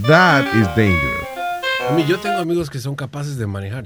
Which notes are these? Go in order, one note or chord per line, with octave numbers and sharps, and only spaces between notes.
D5
C#4
G4
A#2
C#5
C4
F4
C5
B2
G#3
F4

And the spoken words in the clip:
That is dangerous. A mí, yo tengo amigos que son capaces de manejar.